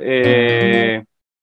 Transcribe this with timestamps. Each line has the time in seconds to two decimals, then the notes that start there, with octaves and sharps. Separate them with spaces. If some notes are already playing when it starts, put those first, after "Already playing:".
0.24 A#2 C#4
0.49 D#4
0.61 G3
0.73 F4